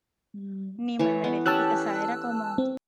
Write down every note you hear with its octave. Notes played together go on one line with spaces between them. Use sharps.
E3 A3 C#5
B3
C#4 G4 C#5 A5 E6 F#6
C4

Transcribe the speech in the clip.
mm. ni me merecía, o sea, era como...